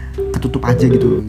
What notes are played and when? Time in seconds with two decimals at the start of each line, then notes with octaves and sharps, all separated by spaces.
0.18 D2 G4
0.42 D2
0.67 E3 B4
0.79 A4
0.90 C#3 G4
1.01 F#4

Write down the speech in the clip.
ketutup aja gitu.